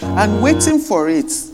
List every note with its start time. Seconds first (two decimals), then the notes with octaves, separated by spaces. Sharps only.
0.02 F#2 A#2
0.32 A#3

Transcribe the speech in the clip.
And waiting for it,